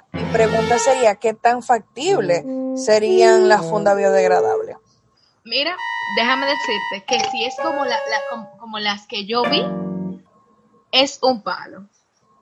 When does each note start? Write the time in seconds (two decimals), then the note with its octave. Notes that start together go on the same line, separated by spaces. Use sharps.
0.14 F2 E3 A4 A#4
2.07 D3
2.44 C4
3.06 F#4
3.56 E3
3.96 A4
5.77 A#5 B5
7.08 G5 G#5
7.58 C#5 D5 G#5
9.44 F#2 E3 A#3 D5